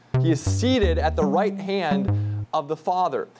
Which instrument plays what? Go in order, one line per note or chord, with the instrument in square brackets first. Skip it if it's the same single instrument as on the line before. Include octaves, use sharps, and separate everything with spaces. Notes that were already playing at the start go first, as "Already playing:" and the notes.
[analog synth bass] C3
G2
D#2
G3
G3
G#2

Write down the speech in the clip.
He is seated at the right hand of the Father.